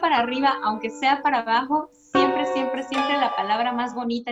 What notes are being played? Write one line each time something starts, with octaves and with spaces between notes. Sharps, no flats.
D4 B4 F6
F#4 C5 A#5
D5 G#5